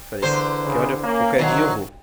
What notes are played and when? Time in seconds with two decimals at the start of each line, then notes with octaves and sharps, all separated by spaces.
0.22 E2 D3 C5
0.66 C#3
1.03 A#3 C#4
1.39 D3 D#3 F3 F#3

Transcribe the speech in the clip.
Falei, que hora, qualquer dia eu vou.